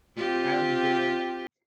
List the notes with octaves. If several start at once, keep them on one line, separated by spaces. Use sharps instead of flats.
C4 F4 G4